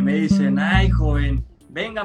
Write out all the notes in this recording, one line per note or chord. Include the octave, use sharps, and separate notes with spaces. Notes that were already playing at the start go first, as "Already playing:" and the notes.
Already playing: G3
G3
A#1